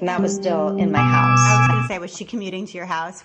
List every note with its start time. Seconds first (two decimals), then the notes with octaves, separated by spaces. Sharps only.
0.18 G3
0.97 B2 G#5 D6 E6